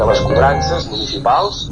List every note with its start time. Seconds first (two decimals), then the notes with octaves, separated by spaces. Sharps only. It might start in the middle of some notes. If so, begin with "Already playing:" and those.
Already playing: G3 C5
0.10 C5
0.30 D#2 C#5
0.52 G5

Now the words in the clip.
de les cobrances municipals.